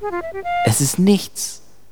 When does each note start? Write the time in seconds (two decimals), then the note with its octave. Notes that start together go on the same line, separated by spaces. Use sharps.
0.01 G#4
0.11 F4
0.22 E5
0.33 G4
0.44 F5